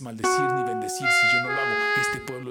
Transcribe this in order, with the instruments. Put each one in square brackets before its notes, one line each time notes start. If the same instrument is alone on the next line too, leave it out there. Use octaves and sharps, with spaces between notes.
[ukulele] F#4
[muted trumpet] F5
G#4